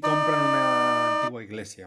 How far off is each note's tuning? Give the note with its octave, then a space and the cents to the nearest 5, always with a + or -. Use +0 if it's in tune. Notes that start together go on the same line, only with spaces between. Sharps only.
D#4 +0 D5 +30